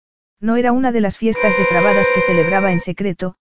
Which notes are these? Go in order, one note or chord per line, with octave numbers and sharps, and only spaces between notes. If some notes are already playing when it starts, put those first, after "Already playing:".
B4 C5 A#5 D7